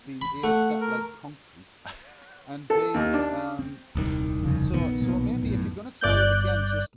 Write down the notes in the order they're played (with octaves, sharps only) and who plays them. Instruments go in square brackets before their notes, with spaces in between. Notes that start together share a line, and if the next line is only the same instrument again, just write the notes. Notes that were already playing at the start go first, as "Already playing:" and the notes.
[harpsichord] B5
[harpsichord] A3 [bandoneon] F#5
[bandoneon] A#4
[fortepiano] A4
D#2
D4
[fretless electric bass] C4
[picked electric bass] D#1 C2 D#3
[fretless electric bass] F1 C#3 F3
[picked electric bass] A#1 D#3 B3
[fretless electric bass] B1 B2 A#3
F#2 A2
[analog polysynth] G1 D5 F#6 G6